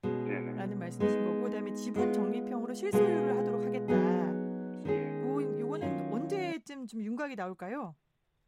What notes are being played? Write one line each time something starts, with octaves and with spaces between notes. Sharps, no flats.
B2 G#3 C#4
G#3 B3 D#4
G#3 B3 F4
B2 G#3 B3 F4 G#4
F#3 B3 D#4 G#4
D#3 G#3 C#4 G#4
D#3 F#3 C#4 F4